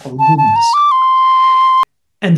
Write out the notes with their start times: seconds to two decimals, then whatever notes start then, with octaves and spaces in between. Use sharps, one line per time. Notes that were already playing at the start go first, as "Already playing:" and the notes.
0.20 A5
0.38 A5
0.56 A#5
0.73 D6
0.91 C6